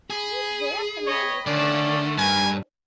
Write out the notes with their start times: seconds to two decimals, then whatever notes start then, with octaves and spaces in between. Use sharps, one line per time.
0.10 G#4 B5 D#6
1.06 C#5 D#5 G5 B5
1.47 D3 D#3 A3 C#4 D5
2.18 G2 A#4 B4 G#5